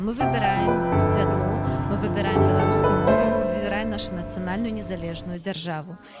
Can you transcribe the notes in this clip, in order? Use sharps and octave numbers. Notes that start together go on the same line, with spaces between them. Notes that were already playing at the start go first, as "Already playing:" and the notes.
C3 G5
G5
F2
B4
G1 A4
G3
C3
F2
A4
G1 G4
A4
G3
B4
A3 C5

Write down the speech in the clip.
Мы выбіраем святло мы выбіраем беларускую мову мы выбіраем нашу нацыянальную незалежную дзяржаву.